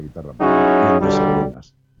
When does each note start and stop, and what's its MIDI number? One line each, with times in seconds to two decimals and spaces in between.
0.41 0.96 54
0.41 0.96 61
0.41 0.96 63
0.41 0.96 64
0.41 0.96 66
0.41 0.96 68
1.00 1.43 35
1.00 1.43 50
1.00 1.43 55